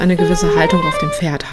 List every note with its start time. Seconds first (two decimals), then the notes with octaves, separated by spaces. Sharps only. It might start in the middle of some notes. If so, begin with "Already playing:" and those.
0.19 G#4
0.57 A#4
0.69 C5
0.82 C5
0.94 D5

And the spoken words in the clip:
eine gewisse Haltung auf dem Pferd